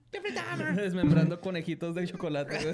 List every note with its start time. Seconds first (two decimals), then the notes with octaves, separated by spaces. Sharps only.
1.03 D4
1.07 D3
1.11 F3
1.14 D#3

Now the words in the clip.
Jeffrey Dahmer. Desmembrando conejitos de chocolate.